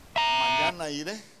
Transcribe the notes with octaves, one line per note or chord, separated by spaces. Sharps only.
E5 A#5